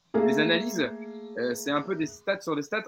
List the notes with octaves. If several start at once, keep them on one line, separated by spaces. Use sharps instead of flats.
A3 A#3 G#4 A#4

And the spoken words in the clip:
Les analyses, c'est un peu des stats sur des stats.